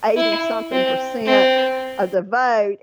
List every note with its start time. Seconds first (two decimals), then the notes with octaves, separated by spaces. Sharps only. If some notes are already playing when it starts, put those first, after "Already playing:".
0.17 E4
0.72 C4
1.26 C4